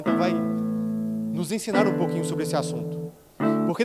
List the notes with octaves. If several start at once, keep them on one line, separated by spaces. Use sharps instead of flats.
A2 E3 B3 E4
E2 D3 B3 D4
D2 D3 A3 E4